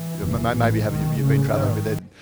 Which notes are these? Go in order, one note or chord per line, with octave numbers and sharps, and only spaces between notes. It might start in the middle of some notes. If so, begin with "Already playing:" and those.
Already playing: E3
F#1 E2 B2
A1 A2
B1 B2 D#3
A1 A2 C#3
G#1 G#2 D#3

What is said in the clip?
Maybe haven't you've, you've been travelling, no.